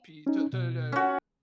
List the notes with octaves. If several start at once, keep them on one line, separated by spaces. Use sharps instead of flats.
C#4 D#4
B2
C#4 F#4